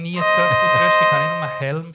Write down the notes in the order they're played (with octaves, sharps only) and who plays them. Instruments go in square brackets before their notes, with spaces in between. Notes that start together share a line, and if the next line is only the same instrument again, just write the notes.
[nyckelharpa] C5 D#5